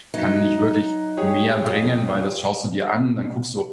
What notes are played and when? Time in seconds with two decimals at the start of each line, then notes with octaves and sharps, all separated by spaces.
0.14 F#3 D#4
1.17 G4 G#4 C#5
1.66 F2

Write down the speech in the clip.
kann nicht wirklich mehr bringen, weil das schaust du dir an, dann guckst du, ob